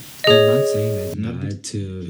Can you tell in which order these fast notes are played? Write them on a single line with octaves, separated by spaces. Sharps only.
D#5 G#4 C#5